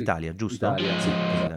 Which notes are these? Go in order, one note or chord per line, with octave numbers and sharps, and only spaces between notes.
F3 G#3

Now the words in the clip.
Italia, giusto? Italia, sì, eh, esatto.